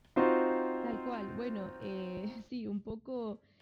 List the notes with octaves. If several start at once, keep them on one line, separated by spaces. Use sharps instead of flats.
C4 D#4 F4 F#4 C5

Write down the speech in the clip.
Tal cual, bueno, eh, sí, un poco,